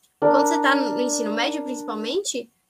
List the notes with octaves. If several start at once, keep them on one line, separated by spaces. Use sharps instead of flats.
D4 A#4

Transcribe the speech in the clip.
quando você tá no ensino médio, principalmente,